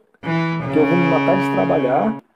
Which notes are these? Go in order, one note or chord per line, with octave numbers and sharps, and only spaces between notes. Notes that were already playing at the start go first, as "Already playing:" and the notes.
E3
C#3